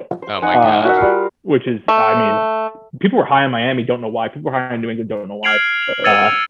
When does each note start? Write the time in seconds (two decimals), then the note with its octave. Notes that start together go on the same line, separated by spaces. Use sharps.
0.22 C5
0.42 D#4 F#5 G#5
0.85 F#4 A#4 E5 F#5
0.97 G3 F4 F5
1.88 A3
5.43 F6 G#6 C7 D7 F7 F#7
5.82 F7
6.04 E6 G#6 A6 C#7 D#7 F7
6.25 F7